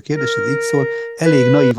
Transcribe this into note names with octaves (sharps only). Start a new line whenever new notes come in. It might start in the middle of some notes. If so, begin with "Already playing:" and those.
A#4
B4